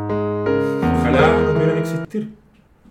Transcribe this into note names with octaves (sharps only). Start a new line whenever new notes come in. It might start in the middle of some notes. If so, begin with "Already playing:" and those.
Already playing: G#2
G#3
C#3 A#4
E2
C5
G#3 A#4
E3